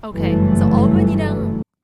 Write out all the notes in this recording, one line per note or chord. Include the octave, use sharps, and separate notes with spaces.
F#1 G2 E3 F#3 G3 A3